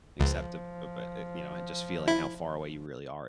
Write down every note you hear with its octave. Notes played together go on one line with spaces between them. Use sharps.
C#2 F3
E4